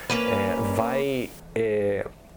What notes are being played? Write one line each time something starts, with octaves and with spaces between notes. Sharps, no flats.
A#3 C#4 B4